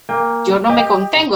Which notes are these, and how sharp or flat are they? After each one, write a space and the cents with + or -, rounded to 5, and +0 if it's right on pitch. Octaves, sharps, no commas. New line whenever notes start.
A#3 +0 G5 +40
G4 +15 D#5 +0 G5 +35